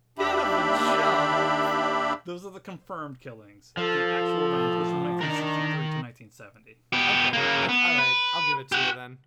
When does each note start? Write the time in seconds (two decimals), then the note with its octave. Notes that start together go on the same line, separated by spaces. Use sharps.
0.18 D#2 D4 G4 E5 B5
3.77 F3 A4
5.21 D#3 D4 A#4
6.93 B3 G4
7.33 C#3 A#3
7.69 B3
7.98 B4
8.72 G4 F#5